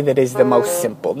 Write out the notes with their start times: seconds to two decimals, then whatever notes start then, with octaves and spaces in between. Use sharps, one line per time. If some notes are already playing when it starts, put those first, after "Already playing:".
0.35 G#3
0.50 G#3
0.66 F3